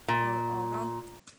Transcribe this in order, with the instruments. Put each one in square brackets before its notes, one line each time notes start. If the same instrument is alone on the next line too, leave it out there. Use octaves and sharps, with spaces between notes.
[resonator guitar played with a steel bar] A#2